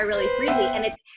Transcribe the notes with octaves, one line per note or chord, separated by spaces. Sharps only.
B4 C5
B3 E5 G5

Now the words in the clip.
really freely and it's